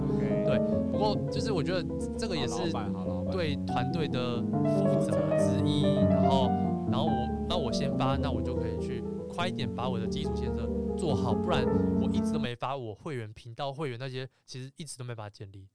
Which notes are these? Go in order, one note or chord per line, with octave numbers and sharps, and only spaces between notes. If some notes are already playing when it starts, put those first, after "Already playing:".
Already playing: C2 D3
G#3
D#3 D#5
D#5
A3 D5
F2 C#5
D3 C5
C#3 C5
B4
F2 A#4
E3
D2
B4
A#3 A#4
B4
A#3
B4
E3 A#4
B4
G2
F#3 B4
F#2 C5
F#2 C#5
F#2
C3 F#5
E3
A#3
G#2
D3 F5
E5
G3 D5
C#5
D#3 C#5
C#5
D#3 D5
D#5
G2 D5
D3
G3 D5
F#2 D#5
E5
G3 F5
A#3 F#5
F3
A2
D2 G5
G#3
A#3 E5
F#3 D5
C#5
C3 D5
C#5
E2
C5
E3 C5
B4
E3 A#4
A4
G3 G4
G#4
G3
A4
G3 B4
A#2 A4
F#2 A4
F#3 G#4
D2 G4
D2 G#4
A#3 A#4
B4
G3
A#4
A#3 G#4
F#2 G4
A3 G#4
C#2 B4
A#4
A4
F#2 A#4
A3
A3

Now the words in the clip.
OK，对。不过就是我觉得这个也是对团队的负责之一。然后，然后我那我先发，那我就可以去。快一点把我的基础建设做好，不然我一直都没发我会员频道会员那些，其实一直都没办法建立。